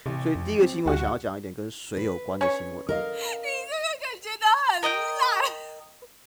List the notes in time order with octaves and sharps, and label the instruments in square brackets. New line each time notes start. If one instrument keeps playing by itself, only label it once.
[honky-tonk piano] A1 [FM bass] C3
[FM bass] F2
C4
[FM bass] D2 [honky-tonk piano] G3 F#4
[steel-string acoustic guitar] B4
[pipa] C#4 C#5
[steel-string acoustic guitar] A#4 D#5 F5
[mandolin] A#4 D#5 F#5 G5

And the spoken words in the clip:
所以第一个新闻想要讲一点跟水有关的新闻。感觉得很烂。